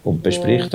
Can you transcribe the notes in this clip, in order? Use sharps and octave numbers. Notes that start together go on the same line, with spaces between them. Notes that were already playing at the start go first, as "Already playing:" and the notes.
F3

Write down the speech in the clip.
und bespricht